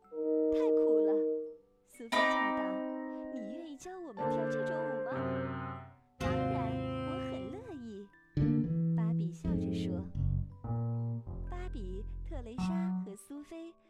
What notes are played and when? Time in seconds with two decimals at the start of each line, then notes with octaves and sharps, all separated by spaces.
0.14 D#4 A#4
2.12 C4 D#4 B5 D6
4.17 D3 A#3 C5 A5
5.12 F#2 C3
6.20 D#2 G#2 C3 C4 F4 F#4 C5
8.37 D3 A#3
8.64 E3
9.45 F2 G#2
10.15 F#1
10.64 A#2
11.27 F1
12.58 F#3